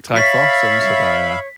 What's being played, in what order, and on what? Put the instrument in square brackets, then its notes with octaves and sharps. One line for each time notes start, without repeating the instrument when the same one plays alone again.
[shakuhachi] C#5 [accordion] E5 F5 B5 [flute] A6 [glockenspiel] B6